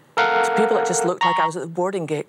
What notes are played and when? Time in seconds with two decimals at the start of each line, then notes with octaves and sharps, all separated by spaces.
0.17 A4 A#4 F5 F#5
1.21 A#5 C#6